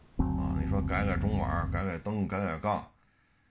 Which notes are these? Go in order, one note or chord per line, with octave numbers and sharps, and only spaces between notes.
F#1 D2 F#3 C4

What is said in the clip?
啊。你说改改中网，改改灯，改改杠。